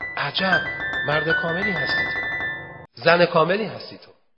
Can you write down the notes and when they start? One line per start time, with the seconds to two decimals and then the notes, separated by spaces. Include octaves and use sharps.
0.01 B6
0.39 A6
0.52 G6
0.66 B6
0.80 A6
0.93 A6
1.12 A6
1.30 F#6
1.48 A6
1.62 B6
1.76 A6
1.89 A6
1.98 B6
2.06 A6
2.16 B6
2.23 A6
2.32 B6
2.40 A6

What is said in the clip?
عجب مرد کاملی هستی تو زن کاملی هستی تو.